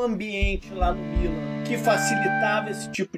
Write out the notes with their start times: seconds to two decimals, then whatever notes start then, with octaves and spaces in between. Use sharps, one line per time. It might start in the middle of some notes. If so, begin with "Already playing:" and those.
0.64 D3 A3
1.85 G5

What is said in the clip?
ambiente lá no Milan que facilitava esse tipo